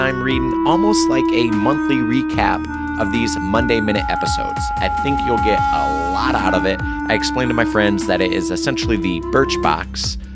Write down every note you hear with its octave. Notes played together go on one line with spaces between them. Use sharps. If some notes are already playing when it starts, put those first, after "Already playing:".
Already playing: F#4
E4
D#4
D4
C#4
C#4
D#4
C#4
D4
D4
D#4
E4
E4
F4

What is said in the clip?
I'm reading, almost like a monthly recap of these Monday Minute episodes. I think you'll get a lot out of it. I explained to my friends that it is essentially the Birchbox